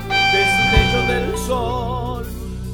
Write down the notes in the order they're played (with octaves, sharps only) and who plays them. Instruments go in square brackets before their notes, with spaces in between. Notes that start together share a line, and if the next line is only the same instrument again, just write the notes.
[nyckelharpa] G5